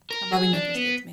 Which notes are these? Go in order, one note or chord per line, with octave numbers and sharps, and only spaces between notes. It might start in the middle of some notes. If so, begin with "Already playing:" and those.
A#4
G#4
D4
B3